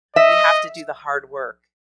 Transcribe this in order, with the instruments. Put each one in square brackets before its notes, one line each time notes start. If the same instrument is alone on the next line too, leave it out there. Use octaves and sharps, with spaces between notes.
[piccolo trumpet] D#5 [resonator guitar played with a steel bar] E5